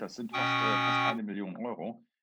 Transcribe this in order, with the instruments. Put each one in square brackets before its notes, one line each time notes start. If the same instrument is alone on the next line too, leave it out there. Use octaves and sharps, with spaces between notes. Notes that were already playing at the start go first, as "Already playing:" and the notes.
[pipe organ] B2 C#4 G5 C#6 D#6